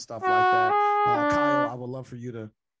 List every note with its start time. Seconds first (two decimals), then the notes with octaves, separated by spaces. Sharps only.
0.24 F#4
0.70 G#4
1.16 D4